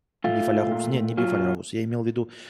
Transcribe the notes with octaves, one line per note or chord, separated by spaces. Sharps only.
A3 F4
A#2
F#3 F4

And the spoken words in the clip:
Биф Нет, не биф Я имел в виду...